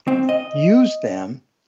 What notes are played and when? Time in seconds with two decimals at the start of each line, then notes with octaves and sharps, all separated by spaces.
0.08 C4
0.29 D#5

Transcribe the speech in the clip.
use them.